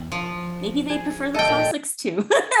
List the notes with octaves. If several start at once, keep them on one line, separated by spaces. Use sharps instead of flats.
F3
G#4
A4 D#5 G5 A5
A#2